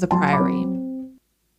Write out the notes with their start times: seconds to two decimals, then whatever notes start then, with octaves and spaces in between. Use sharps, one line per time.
0.11 F#3 A5 C6
0.33 B5 D6
0.40 C4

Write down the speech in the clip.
the priory.